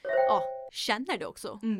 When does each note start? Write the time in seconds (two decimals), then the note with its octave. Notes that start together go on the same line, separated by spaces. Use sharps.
0.05 C#5
0.09 E5
0.13 C5
0.17 G5